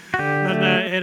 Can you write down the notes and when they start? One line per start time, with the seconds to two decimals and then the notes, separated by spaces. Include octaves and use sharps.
0.14 F#4
0.19 D3 G4
0.49 A3